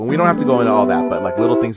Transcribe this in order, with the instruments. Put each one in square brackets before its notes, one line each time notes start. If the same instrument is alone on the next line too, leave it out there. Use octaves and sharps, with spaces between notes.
[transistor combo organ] F3 [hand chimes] A3
[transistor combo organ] G3
[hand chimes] D4
[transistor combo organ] B3
[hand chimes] G4
E5
A5
C5
[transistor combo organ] E4 [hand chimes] G4